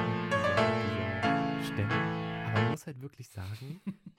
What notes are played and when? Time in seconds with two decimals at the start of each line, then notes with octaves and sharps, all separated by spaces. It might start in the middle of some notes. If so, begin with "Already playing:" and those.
Already playing: A#2 F3 A3
0.31 C#5
0.44 D5
0.57 A#2 A3 E5
1.23 C#3 E3 A3 F5
1.90 A2 E3 A3
2.56 A#2 A3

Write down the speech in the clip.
dieser, dieser Stämme, aber muss halt wirklich sagen,